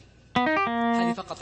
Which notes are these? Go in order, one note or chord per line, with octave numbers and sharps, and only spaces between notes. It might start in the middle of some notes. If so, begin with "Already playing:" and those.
B3
D#4
G4
A#3